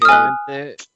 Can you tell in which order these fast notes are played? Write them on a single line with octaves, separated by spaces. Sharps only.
D#6 F6 G#5 F#6